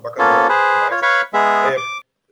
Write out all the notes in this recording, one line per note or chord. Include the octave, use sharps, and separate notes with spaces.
A#3 B3 C#4 F4 A4
G#4 B4 C5
F4 C#5
B4 C#5 F5 B5 C#6
G#3 B3 G#4 E5
D6